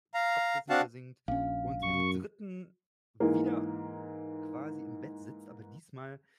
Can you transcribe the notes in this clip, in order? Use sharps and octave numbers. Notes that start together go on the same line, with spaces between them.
F5 A#5
C4 D4 F#4 F5 F#5 A5
A#1 C#4 F5
F#2 C#6
G#2 E3 A#3